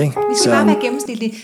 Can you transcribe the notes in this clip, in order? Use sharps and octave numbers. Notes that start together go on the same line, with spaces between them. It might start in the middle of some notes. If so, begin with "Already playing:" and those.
G#4
F#4
G#4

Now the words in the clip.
Ikke? Vi skal bare være gennemsnitlige.